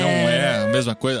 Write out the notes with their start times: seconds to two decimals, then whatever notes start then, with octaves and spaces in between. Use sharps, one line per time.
0.03 D#5
0.22 D5
0.40 D5
0.59 C#5